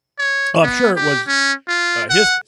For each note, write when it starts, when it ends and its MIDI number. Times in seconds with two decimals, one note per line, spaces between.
0.19 0.50 73
0.63 0.90 59
0.96 1.21 67
1.27 1.53 61
1.68 2.03 65
2.10 2.38 78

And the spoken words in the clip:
Oh, I'm sure it was. Uh, his